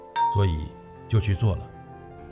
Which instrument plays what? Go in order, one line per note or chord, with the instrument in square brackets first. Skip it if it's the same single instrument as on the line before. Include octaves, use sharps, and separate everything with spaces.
[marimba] A#5